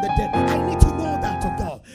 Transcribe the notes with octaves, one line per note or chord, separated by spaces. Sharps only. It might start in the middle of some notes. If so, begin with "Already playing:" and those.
Already playing: D3 G5
G#5
F2 C3 F3 A#3 G#5
G5
G#5
G#5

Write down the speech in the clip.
the dead. I need to know that, oh God.